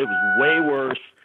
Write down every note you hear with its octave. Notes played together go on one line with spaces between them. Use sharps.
F#5